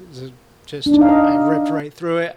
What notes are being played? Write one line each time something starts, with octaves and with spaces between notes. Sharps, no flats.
D4
D#4
F5
D#5